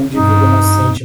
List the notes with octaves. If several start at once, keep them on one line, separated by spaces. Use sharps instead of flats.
G2 D#4